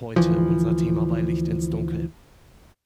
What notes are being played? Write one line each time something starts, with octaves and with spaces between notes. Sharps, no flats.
D2 E3 F3